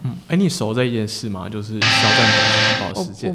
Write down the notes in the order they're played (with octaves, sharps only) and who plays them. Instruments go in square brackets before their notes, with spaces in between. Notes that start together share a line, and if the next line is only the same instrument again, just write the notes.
[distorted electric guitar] A2 C4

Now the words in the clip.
嗯，哎、你熟这一件事吗？就是肖战粉丝举报我我事件。